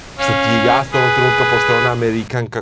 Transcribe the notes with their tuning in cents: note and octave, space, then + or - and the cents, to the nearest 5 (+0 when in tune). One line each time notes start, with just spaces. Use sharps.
C#4 -10 F5 +0
G#4 +0 B4 +0